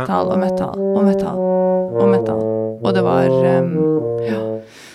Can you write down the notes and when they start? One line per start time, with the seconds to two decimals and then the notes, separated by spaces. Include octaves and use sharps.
0.12 F#3
0.72 G3
1.32 F#3
1.90 A#2
2.20 A2
2.80 A#2
3.09 C3
3.69 D#3
3.99 A#2
4.28 A2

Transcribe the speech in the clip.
og metal og metal og metal. Og det var um, Ja.